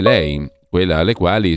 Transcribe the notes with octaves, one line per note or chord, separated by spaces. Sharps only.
C#5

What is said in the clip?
lei, quella alle quali